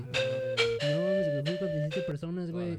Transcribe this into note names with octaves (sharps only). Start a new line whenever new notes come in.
C5
A#4
D5
D5
C5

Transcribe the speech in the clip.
A la verga, güey. No mames, güey, fui con 17 personas, Toda la güey.